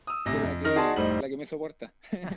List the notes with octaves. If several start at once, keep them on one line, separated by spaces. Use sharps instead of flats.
D#6 E6
A1 C3 A#6
F2
D#3 D#4 A#4 F6 A#6
D#4 F#4 G#4 D5 A5 C6
F1 A2 G3 D#4 C5 F#7